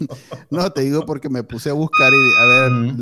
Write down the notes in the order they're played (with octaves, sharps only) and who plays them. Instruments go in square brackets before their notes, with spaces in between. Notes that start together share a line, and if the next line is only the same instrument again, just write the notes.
[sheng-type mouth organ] D#6